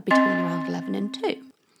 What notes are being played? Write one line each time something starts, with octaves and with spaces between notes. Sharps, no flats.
C4 D#5 C6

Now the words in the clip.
between around 11 and 2.